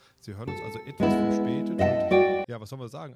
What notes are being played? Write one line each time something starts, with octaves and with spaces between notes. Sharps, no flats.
A4
G#3 B3 E4
D#5 E5 F#5 A5
F#4 D5 G5